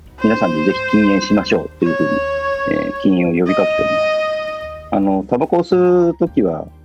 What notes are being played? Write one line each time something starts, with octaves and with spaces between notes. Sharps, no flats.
C5
C#5
D#5